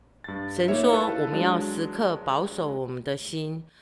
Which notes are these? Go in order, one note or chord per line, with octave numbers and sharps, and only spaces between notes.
G2 A6
A#3 D#4 A#4 C#5 E5
E4 A4 B4 F5 A5
F#3 G#3 D4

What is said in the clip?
神说，我们要时刻保守我们的心，